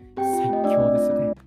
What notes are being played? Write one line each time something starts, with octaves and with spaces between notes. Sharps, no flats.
C4 G4 G5
F4
A3 D#5
A3 D4 D5
C4
F4
A3